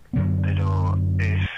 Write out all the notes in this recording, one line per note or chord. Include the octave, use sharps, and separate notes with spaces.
F#2 D3 F#3 B3